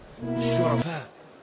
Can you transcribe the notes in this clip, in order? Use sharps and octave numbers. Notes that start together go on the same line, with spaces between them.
B2 A#3 E4